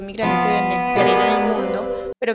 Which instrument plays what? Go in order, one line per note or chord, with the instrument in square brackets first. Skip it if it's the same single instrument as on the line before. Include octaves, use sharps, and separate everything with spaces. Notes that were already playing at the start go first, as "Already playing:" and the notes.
[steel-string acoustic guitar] F3 F4 F5 [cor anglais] B3
[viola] G#3 A#4 [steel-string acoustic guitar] G4 D5 F5
[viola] C4 B4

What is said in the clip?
mi granito de, arena en el mundo, pero